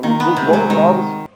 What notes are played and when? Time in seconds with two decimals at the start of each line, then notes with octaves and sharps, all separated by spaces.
0.03 D#3 A#3
0.20 B3
0.37 C3 A3
0.50 F#3 G#3
0.68 D#3 G#3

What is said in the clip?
Um dos bons jogos